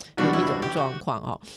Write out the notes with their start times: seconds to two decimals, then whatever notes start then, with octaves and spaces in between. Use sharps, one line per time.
0.17 E2 B2 G3 D4 F#4
0.33 E4
0.47 F#4
0.62 G4
0.77 F#4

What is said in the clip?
一种状况哦。